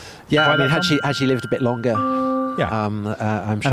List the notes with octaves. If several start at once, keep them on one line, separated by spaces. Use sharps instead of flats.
F6 G6 F#7
C4 D6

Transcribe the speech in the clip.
yeah, By I mean, had she, had she lived a bit longer, Yeah, um, uh, I'm sure.